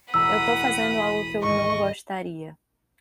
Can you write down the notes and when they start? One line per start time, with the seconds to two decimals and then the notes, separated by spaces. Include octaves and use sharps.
0.14 E1 A1 F#5 A#5 B5 D#6 E6
1.43 G#1 D2 G#2 D#5 C#6